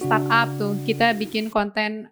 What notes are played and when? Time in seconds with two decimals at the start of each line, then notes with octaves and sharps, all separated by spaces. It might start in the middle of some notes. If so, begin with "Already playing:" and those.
0.01 C#3 D4 F#4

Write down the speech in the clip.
startup tuh kita bikin konten